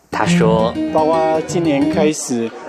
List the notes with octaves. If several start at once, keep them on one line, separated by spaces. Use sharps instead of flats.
D4
F3
D#2
A#3
D#4
C4
F#4
B4
D3
G4
D#4
G3